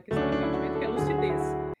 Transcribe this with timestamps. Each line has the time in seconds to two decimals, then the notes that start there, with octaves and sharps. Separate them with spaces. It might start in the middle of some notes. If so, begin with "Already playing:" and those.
0.11 D2 C#3 F#3 A3
0.16 D4
0.21 C#4
0.32 D4
0.43 E4
0.54 F#4
0.75 A4
0.97 D2 D3 F#3 G#4
1.07 G#4
1.18 F#4
1.30 E4
1.40 F#4